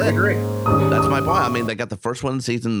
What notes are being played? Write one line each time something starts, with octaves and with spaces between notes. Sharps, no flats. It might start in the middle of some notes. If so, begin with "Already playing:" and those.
Already playing: G#2 A#3 C#4
G#2 D#3 G3 C#4 D#6
D#6
C#6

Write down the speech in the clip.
I agree. That's my point. I mean, they got the first one in the season.